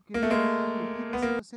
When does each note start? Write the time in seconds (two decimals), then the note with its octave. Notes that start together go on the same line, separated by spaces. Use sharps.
0.14 A#3
0.23 A3
0.30 G#3 A#3
1.13 B3
1.22 A#3